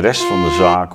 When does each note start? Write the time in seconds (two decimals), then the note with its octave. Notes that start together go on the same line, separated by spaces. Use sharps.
0.18 F4